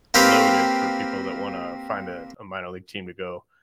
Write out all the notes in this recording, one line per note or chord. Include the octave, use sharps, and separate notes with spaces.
A#3 C4 G4 B4 F5